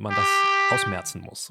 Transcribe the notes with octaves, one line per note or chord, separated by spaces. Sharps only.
G4